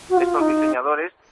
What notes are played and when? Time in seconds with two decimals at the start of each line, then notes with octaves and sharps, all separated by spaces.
0.09 F#4
0.17 F4
0.40 D#4